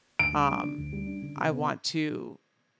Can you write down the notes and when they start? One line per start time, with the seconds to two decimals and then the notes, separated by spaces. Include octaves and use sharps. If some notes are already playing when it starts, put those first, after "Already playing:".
0.19 D2 D7
0.33 G3
0.48 D4
0.63 D3
0.78 D2
0.93 G3
1.06 D4
1.22 D3
1.36 C3
1.51 B3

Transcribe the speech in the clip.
um I want to